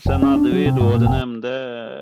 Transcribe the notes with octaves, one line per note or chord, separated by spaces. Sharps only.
F1
C#4
D4
F#3
C3
G#2
A#2
F1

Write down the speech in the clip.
sen hade vi då, du nämnde